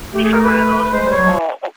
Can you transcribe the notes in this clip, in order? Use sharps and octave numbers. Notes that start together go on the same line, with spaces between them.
A3 G4
G#4
A#4
B4
G#3 C5
G3
C#5
F#3